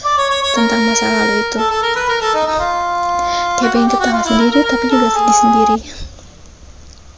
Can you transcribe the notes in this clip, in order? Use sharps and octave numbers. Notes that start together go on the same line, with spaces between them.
D5
C#5
C#5
C#5
A#4
A4
A4
A#4
B4
A#4
A4
D#4
D#4
F4
F#4
G4
G4
F#4
F4
E4
A#4
A#4
A#4
A4
G#4